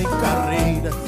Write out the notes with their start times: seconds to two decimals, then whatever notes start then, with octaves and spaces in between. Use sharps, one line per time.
0.05 B4
0.12 D#4 A#4
0.32 B3
0.54 E3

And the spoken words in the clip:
e carreira